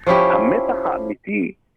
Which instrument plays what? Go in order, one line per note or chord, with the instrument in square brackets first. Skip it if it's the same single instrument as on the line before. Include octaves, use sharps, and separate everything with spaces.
[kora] F3 C#4 E4 G4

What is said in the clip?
המתח האמיתי